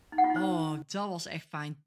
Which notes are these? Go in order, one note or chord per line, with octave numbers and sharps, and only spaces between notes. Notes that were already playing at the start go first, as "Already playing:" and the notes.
D#4
F#5
F4
D#4
C5